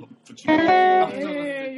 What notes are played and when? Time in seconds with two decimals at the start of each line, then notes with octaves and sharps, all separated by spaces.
0.48 D#4
0.58 E4
0.68 F#4